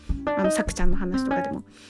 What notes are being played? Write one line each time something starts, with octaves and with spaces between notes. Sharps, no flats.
C#4
D4
D#4
D4
C#4
C4
C#4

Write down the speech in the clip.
あの、さくちゃんの話とかでも